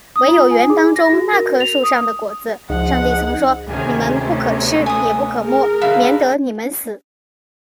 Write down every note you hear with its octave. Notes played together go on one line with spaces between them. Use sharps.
D#6
F4
G#5
G#4
A#6
F#4
A#4
F7
D#6
C#2 F3 D#4 G#4 D#5 F#5
D2 C3 D#3 C#4 G#4 G#5
A3 B3
G#5 D#6
G#4 A#4
D3 B4 E5 F5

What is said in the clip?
唯有园当中那棵树上的果子，上帝曾说你们不可吃，也不可摸，免得你们死。”